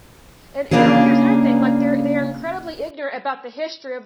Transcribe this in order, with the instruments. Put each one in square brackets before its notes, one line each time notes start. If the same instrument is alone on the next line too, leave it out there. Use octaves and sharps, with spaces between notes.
[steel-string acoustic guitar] C#3 A#3 D4 F4 G#4